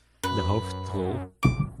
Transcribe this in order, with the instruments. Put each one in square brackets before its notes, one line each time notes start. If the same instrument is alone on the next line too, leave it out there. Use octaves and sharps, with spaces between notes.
[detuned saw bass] F#2 [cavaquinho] B4
[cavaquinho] D6